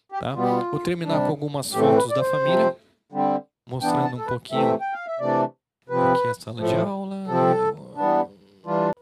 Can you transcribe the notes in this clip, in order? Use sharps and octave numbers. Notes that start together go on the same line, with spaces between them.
G4
B2 G3 B3 F4
G4
F4
C3 G3 D4
A2 E3 A3 C4 G4
B4
D5
C5
C3 F3 C4
D3 G3 C4
E3 B3 D4 G5
A5
A4
B4
C3 E3 A3 C4 E5
G5
F5
E5
C3 E3 A3 D4 D5
C3 F3 C4 B4
A2 F3 A3
C3 F3 C4 A4
E3 G3 B3 D4
E3 G3 D4 F4